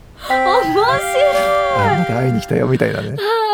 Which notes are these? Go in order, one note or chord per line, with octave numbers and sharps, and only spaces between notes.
C4 G5 B6
G4 F5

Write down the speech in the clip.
面白い。あまた会いに来たよみたいなね。